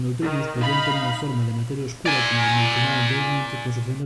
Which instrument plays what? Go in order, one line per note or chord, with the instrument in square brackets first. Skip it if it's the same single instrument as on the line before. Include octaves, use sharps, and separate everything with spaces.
[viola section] D#3
D#4 F5 B5
[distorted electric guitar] D5 G#5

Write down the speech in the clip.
neutrinos podrían ter unha forma de materia oscura, como a mencionada anteriormente, con suficiente